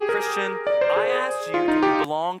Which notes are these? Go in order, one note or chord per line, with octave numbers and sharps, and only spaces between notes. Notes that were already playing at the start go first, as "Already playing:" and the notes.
Already playing: G4 G#4
A#4
D5
C5
G#4
F4
D#4
G4